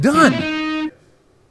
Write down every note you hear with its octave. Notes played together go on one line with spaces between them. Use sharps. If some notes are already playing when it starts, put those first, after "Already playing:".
F3
C4
E4
D#4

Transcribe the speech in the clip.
done.